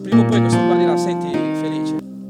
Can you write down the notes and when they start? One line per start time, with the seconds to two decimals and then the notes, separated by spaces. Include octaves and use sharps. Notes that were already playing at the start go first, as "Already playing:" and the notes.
0.12 A#2 A#3
0.32 A#2 A#3
0.52 F3 F4
1.34 D#3 D#4